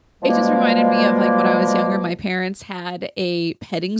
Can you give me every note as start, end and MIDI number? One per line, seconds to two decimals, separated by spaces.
0.22 2.14 47
0.22 2.14 53
0.22 2.14 55
0.22 2.14 56
0.22 2.14 58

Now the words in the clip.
it just reminded me of like when I was younger my parents had a petting